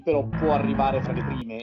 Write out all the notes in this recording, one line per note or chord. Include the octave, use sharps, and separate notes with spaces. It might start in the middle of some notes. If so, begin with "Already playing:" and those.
A2
A1 E3
F#3
A2 G#3
A3
G#1 G#3
F#3
F#2 C#3 F#3
E3
C#2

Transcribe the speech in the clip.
però può arrivare fra le prime